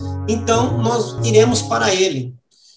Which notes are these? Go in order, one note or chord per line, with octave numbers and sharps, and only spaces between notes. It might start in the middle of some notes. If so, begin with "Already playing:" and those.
Already playing: F#2 C#3
A#2 C#3
G#2
A#2
B2
A#2
G#2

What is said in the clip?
então, nós iremos para ele.